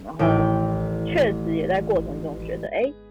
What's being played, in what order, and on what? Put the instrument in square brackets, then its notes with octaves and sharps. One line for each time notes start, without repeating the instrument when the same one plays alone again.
[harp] A1 G5 [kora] A2 D#3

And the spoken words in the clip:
然后确实也在过程中觉得，哎，